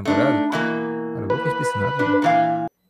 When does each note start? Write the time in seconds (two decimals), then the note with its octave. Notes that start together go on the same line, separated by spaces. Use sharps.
0.05 A3 D4 D#4
0.52 B2 E3 A#3
1.30 B4
1.99 D4
2.22 A#2 E3 F5